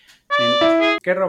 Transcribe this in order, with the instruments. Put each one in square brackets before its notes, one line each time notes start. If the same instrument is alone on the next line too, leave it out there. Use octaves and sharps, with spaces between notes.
[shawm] D5
[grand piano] E4
[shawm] G#4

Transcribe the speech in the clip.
Niin kerro